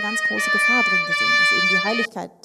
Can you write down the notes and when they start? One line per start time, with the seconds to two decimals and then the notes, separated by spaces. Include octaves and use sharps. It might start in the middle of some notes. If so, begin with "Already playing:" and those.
Already playing: D#5
0.37 D5
1.11 D5
1.85 D#5